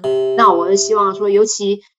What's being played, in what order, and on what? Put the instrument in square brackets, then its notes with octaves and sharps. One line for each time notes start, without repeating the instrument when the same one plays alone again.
[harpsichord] C3